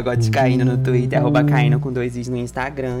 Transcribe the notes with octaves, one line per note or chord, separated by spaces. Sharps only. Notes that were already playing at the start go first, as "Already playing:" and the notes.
A#2
A2
C3
D3